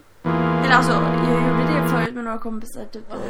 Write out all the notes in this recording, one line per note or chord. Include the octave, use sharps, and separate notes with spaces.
E2 E3 A#3 F4 G#4